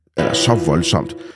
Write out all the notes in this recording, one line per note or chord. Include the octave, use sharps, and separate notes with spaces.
E4 F4 B4 C#5 D#5 F5